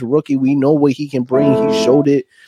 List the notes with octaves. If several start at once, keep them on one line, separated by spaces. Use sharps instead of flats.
F2 G#2 A3 E4